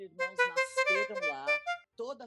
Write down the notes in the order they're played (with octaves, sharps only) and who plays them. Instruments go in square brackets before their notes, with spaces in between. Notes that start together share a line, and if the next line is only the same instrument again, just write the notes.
[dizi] C5
B4
C5
C5
D5
C5
C5
D5
D5
F5